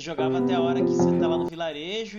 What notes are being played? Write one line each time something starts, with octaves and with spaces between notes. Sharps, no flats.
C3
B3
C3
F3
F2
F3